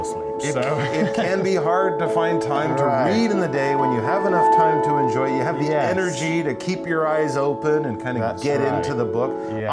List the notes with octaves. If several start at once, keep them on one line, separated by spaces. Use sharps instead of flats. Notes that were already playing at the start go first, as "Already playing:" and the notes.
Already playing: C#4 E4 A4
A3 C#5
C#4 E4
A3 C#5
C#4 E4
A3
E4
A3
E4
A3 E5
E4
A3 F#5
E4
F#3 F#5
A3 E4
F#3 A5
A3 E4 B5
F#3 A5
A5
A3 E4 A5
F#5
F#3 F#5
A3 E4
F#3 A5
C#4 E4
F#3 A5
C#4 E4
F#3 A5
C#4 E4
F#3
C#4 E4
A3 A5
E4
A3
E4
A3
E4
A3 F#5
E4
F#3
C#4 E4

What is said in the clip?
asleep. It, so it can be hard to find time to read in the day when you have enough time to enjoy it. You have the Yes. energy to keep your eyes open and kind of That's get right. into the book. Yeah.